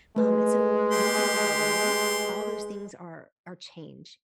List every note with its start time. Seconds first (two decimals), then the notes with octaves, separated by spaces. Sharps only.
0.16 G#3 A3 B4
0.92 G4 C6